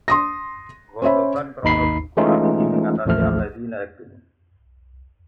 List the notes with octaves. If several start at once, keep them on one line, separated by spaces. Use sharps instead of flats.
C6 D#6 A#6
C#4 C5 C#5 E5 B5
G#1 D#2 D#4 B5 C7
E3 G#3 A3 C#4 D#4 F4
A1 D#2 F3 A3 F6